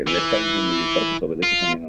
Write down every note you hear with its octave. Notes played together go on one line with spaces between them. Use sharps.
E3
F4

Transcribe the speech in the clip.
el establishment militar pues obedece también a